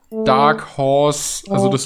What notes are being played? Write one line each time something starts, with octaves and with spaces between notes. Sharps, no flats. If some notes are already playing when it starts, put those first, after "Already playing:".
A3
G3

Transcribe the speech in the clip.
Dark Horse. Also das